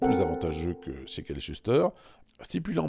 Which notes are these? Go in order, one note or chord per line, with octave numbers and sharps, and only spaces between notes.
C4 F#4 A4 A#4 F#5 G5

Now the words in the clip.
plus avantageux que Siegel Schuster, stipulant